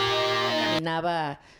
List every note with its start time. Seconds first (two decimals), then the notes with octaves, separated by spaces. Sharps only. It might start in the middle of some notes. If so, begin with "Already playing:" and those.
Already playing: A#2 G4
0.09 D#5
0.50 D#4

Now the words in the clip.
O sea, no caminaba,